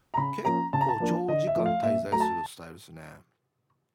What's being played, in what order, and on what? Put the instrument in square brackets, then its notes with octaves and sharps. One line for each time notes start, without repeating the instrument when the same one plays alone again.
[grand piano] A#5
C#3 B5
F3 A#3 C#4 A#5
C#3 A5
A#5
A5
F3 A#3 D4
D3 D#5
E5
F3 A3
F5
A#2 E5
F#3 A3 A#5
A5